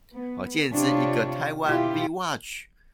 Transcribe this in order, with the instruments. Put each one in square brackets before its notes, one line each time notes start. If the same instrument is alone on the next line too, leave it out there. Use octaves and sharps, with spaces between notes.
[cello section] B3
C3 D4 F4 G4 C#5
B2 E4 F4 G4